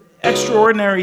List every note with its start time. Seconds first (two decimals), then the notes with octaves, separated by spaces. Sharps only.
0.24 C#2 B2 F#3 B3 D#4